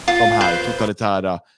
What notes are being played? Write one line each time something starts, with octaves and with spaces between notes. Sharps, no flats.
F4
B4 C5